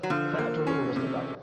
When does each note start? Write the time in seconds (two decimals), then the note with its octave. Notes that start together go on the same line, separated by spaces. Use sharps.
0.03 F#3
0.10 D3 F3
0.38 A#3
0.67 C#4
0.96 C3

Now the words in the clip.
فأتوا منه ما استطعتم.